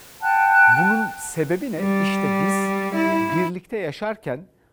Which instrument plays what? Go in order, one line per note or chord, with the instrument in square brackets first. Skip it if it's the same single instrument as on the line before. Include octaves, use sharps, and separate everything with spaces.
[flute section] F#5 G5 A5 F#6
[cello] G3
E4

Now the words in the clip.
Bunun sebebi ne? İşte biz birlikte yaşarken